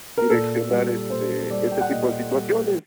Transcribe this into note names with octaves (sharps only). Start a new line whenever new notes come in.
A#4
A#2 A4
G3
A#2 C5
G3 D5
G5
F#5
A#2 D#5
G3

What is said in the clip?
direccionar este este tipo de situaciones.